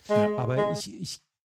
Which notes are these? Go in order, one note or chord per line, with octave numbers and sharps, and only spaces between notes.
G#3
G#3